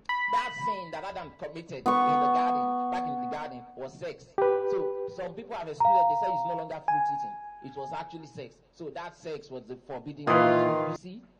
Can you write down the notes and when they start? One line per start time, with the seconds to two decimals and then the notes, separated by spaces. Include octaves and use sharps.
0.09 B5
1.86 B3 C#6
4.38 G4 B4
5.80 F5 A#5
6.88 G#5
10.27 A#2 D#3 E3 F4 B4 F5 D#6